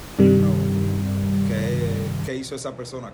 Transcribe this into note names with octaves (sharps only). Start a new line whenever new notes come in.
G2 C3 D#3 G3